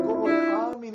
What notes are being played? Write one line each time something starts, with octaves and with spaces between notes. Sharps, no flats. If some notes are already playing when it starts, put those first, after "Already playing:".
Already playing: C4 E4 F4
E4
D4 E4 F4